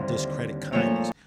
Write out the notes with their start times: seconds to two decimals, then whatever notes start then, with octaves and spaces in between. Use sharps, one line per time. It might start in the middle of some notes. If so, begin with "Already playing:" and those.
Already playing: D#2 D3 G3 C4 E4 C5
0.72 A#2 F3 A3 C#5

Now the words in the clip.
discredit kindness,